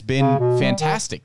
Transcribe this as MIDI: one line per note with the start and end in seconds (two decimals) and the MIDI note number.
0.18 0.39 49
0.39 0.60 47
0.62 0.74 55
0.80 0.92 51